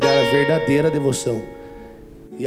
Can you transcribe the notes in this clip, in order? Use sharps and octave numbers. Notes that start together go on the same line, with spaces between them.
C#4 A#4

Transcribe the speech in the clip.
dar a verdadeira devoção. E